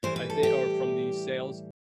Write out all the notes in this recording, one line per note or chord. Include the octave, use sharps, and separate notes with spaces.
A2 E3 G3 C5
B4
A4
G4